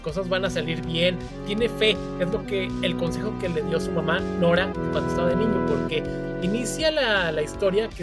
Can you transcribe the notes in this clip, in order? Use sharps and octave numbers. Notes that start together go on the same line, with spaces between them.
B2 F#3 B3
C#3 F#3 C#4 G#4 C#5
B1 B2 B3
F#2 F#3 E4 G#4
E2 B2 F#3 E4 B4
C#3 F#3 E4 B4
F#1 F#2 F#3 C#4 E4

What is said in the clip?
cosas van a salir bien, tiene fe, es lo que el consejo que le dio su mamá Nora cuando estaba de niño, porque inicia la, la historia que